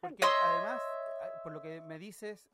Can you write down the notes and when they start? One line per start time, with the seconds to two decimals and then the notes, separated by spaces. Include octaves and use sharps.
0.22 C#5 D#5 E5 C6